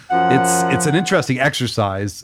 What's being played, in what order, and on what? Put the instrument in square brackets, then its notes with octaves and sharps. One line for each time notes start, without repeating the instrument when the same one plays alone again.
[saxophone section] F#2 F3 F#5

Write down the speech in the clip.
it's it's an interesting exercise.